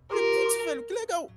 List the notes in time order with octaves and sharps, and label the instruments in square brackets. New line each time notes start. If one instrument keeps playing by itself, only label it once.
[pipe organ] F4 G4 [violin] A#4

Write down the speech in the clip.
Falei, putz, velho, que legal.